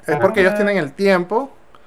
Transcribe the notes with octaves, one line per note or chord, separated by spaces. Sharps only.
D3
A#2
A3
E2
G#3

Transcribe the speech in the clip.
Es porque ellos tienen el tiempo